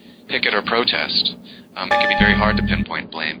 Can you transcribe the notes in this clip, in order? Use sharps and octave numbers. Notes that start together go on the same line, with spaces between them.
D5 G#5 A6
E1 G3 G#3